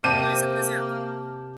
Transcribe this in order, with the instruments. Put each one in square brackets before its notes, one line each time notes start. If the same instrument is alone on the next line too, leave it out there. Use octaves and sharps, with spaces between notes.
[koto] C3 [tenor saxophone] A#3 [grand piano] A5 D6 G6 [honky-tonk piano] D#7